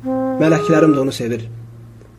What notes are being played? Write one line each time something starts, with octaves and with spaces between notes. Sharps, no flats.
C4
G#4